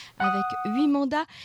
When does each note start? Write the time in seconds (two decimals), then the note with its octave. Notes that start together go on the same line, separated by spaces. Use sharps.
0.20 F#5 D#6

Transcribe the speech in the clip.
avec huit mandats.